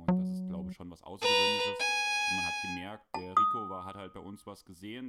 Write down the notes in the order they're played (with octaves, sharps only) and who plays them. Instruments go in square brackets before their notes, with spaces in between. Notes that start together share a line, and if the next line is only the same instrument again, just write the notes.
[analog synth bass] F#3
[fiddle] B4 A#5
G#5
[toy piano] A5
D#6